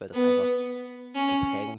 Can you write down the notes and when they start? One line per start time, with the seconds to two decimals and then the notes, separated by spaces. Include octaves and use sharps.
0.14 B3
1.15 C#4